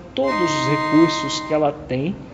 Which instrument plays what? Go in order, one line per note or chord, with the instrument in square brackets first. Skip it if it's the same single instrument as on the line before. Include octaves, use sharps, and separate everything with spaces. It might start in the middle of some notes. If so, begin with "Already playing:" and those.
[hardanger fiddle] D#4 C6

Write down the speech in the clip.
todos os recursos que ela tem